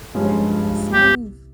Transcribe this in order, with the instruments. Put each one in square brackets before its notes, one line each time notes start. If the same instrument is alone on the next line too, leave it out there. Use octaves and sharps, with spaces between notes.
[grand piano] G2 F3 G#3 C#4
[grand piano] G3 C#4 F4 [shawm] G4